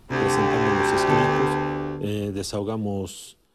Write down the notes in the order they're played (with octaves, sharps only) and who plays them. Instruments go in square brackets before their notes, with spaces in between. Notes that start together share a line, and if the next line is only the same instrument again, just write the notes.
[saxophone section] D2 [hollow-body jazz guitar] C3 [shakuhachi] G4
[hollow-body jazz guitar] D3 B3 A4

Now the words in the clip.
presentamos los escritos, eh, desahogamos